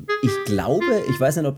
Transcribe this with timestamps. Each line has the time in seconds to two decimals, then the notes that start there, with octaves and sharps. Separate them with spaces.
0.09 G#4
0.27 G4
0.81 F4
1.08 F4